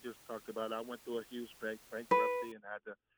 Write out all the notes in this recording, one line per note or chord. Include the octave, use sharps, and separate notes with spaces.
B4